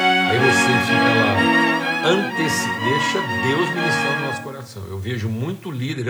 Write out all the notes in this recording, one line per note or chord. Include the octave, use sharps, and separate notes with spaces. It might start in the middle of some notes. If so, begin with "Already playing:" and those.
Already playing: F#3 C#4 F#5
F#3 A#3 C#4 G#5
E3 A#3 C#4 G#5
E3 A#3 C#4 A#5
E3 B3 G#5
F#3 A#3 C#4 A#5
D#3 A#3 C#4 B5
F#3 A#3 C#4 A#5
D#3 A#3 C#4 G#5